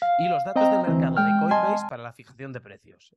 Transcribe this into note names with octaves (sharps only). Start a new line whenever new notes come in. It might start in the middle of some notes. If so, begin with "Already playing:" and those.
F5
C4 D#5 G5 A#5
D2 E3 C4
G#3 G5 F6
D#5 G#5 A5 C6